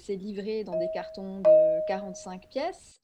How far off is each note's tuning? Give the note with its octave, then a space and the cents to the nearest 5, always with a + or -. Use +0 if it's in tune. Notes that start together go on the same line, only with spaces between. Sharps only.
D#5 +45
D#5 +0